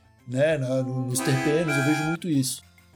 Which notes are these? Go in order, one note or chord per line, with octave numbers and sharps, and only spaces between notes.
C4
B3 E4 G#4 G5
E5 G5 G#5 F6 D7